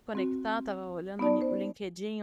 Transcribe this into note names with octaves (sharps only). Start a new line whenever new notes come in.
C4 F#4
B3 C#4 D#4 D5 A5
C5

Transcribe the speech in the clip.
conectar, estava olhando o LinkedIn